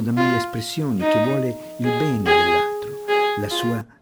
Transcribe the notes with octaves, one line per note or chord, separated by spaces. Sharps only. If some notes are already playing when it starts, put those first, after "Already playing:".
F4
D#4
G#4
G#4
G#4
F4